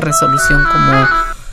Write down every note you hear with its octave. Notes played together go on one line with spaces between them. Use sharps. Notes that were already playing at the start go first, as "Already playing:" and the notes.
E5
F#4
F#4
E4
G#4
F#4
E4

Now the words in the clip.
resolución como